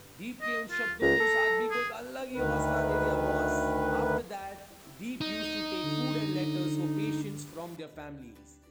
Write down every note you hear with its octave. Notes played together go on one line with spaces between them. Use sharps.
D#5
F4
C#2 A#5
A4
G#4
D2 D#3 B4
D#4
D3